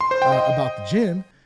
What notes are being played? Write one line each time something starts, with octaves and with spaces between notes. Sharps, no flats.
C6
C5
G5
D#5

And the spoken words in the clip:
uh, about the gym